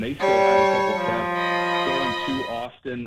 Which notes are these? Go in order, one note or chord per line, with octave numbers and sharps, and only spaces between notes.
G3 C#5 A5
F3
D#5 B5